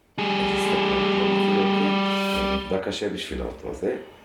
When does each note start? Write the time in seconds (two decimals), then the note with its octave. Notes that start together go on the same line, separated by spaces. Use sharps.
0.18 G3 G#4